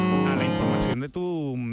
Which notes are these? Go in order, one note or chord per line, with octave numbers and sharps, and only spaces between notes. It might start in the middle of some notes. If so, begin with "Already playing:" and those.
Already playing: G#2 F#3
D#3 G#3 C#4
G#2 F3
D#3 G#3 C#4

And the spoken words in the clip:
a la información de tu